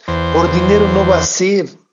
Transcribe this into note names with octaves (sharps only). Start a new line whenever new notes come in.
E2 C5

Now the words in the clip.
por dinero no va a ser,